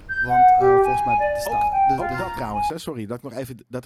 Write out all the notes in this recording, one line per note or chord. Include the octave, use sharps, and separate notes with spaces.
G6
F#5
G4
G#5
D5
G#5
G5
F4
A#5
G#5